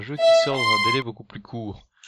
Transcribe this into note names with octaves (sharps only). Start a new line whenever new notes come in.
E5
C6